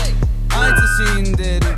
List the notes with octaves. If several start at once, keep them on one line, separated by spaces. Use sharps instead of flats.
D#6 F#6 G6 E7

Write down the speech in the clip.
あいつ死んでる。